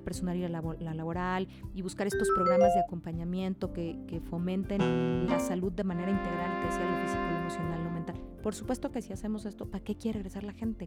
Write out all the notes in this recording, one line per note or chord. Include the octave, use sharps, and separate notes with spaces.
G4
E6
C5
F5
B2 E3
A#3 C4 D5
G3 C4 F4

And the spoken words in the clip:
personal y la, laboral, y buscar estos programas de acompañamiento que, que, fomenten la salud de manera integral, y te decía lo físico, lo emocional, lo mental. Por supuesto que si hacemos esto, ¿para qué quiere regresar la gente?